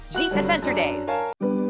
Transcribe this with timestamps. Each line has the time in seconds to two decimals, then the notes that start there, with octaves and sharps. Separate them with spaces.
0.14 F#4 F#6 F#7
0.31 G2 D3 F#3 G3
0.62 F#2 D4
1.07 A#4 C#5 F5 G#5 A5